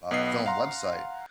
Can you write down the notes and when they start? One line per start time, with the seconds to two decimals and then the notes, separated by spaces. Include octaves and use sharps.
0.11 B1 B3 D#5 C7
0.46 F5 F#5 A#5 C6